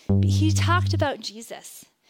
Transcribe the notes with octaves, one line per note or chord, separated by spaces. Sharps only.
G2